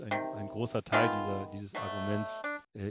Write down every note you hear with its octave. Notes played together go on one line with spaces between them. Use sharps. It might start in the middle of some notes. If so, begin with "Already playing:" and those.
C3 D#3
D#3 G#3 B3 F4
B2 F#3 A3
D4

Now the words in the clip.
ein, ein großer Teil dieser, dieses Arguments äh,